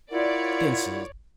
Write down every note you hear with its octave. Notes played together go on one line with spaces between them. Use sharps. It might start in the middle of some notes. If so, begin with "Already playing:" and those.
E4 F4 A#4 C#5 D5 F#5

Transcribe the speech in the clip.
电池